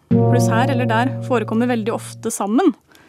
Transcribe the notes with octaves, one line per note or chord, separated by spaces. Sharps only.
A#2 F#3 A#3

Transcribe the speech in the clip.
pluss her eller der forekommer veldig ofte sammen,